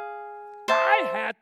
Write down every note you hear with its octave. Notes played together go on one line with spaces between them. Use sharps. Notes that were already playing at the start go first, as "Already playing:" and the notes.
Already playing: G#4 F5
C5 E5 A5